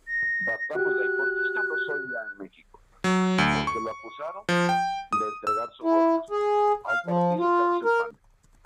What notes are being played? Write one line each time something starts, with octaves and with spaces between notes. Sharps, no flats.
A#6
F#4 G4 F#6
F#3
D2
C#6
F3
G5
D#6
E6
E4
G#4
F5
F3
F4
A#4